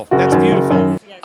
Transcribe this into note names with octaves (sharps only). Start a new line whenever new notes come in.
F#1 F#4
F#2 D#3
F#1
F#2 D#3